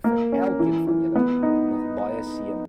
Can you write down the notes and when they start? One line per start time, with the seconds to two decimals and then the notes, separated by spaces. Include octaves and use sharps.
0.04 A#3
0.32 C#4
0.59 E3
0.87 E3
1.16 B3
1.43 D#4